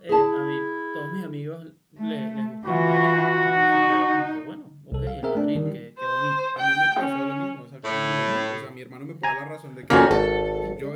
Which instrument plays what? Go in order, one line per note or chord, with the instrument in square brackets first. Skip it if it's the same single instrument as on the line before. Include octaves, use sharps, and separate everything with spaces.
[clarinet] E4 [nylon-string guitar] G#4 A5
[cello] A3
[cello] E3 F4 [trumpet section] F#4
[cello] D#4
[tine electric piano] C2 A4
F5
C4 G#4 A#4 E5
A3 D4
D#3 G3
[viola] C5
G5
C#4
[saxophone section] A2
[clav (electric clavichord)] G#5 A#5
[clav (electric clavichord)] F2 A#3 [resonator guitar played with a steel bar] D#3 C#4 F#4
[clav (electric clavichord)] G#1 [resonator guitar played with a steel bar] A4